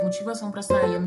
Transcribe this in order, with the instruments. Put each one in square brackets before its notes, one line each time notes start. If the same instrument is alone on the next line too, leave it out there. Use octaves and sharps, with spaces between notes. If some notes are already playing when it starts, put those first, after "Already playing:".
Already playing: [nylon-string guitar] D5
C5
A4